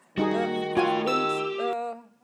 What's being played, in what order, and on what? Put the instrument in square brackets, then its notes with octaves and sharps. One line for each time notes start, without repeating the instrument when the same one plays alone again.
[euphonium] D#3 [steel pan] G3 D#4 G#4 [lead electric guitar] F#4
[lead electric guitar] A3 G5 [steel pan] F4 F#4 G#5
[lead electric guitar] G4 [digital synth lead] E6